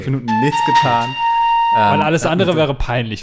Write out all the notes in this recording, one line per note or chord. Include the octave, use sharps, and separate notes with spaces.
A5
A#5
A#5